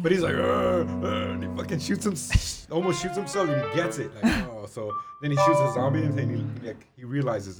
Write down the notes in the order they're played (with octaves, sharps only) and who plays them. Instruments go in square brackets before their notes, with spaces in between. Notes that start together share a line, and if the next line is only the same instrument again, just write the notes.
[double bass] F#2 B3
[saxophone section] F4
F4
C#4
G4
D5
A4
A2
[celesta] D6
[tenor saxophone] D5 [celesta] G5 B5 D6
[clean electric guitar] A2 D3 C4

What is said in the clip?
But he's like, and he fucking shoots him, almost shoots himself, and he gets it. Like, oh, so then he shoots a zombie, and then he he, like, he realizes